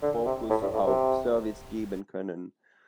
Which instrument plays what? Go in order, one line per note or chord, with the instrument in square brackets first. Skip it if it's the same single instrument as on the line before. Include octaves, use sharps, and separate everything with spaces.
[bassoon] D3
C3
A2
G2
A2
C3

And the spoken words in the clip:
Fokus auf Service geben können